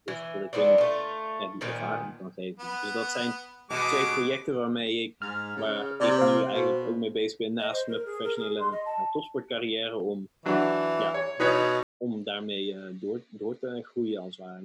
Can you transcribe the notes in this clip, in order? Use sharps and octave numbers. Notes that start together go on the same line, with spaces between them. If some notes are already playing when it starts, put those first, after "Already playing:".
E3
E3 B3 C4 D4
A3 F4
A#2 D#3 F3 B3
B3
B2 G#3 D6
G#2 F6
C#3
C3 D5
C5 F5
B2
D#5
C5
A#4
G#4
A#4
G#4
C6
D#5
A5
E3 F#3 D4
C#5
B2 D#4 B4 C#5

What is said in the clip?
Dus dat ik hun die ervaring kan geven. Dus dat zijn twee projecten waarmee ik waar ik nu eigenlijk ook mee bezig ben naast mijn professionele uh, topsportcarrière om, ja, om daarmee uh, door, door te groeien als het ware.